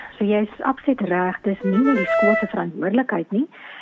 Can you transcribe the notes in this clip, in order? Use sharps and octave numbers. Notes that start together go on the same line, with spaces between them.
B4
A4
A4
C5
E5